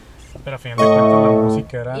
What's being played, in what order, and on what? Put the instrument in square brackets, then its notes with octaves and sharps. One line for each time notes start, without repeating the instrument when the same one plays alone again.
[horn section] A2 A3 [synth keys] D#5 C#6